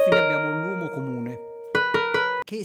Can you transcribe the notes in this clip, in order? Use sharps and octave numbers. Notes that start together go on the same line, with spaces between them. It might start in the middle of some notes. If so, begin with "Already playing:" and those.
Already playing: C#5 D#5
A#4
B4
A#4
B4